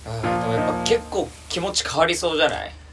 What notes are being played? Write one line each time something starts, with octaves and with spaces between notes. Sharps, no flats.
A#2 F3 F4
A#2 F3 D#4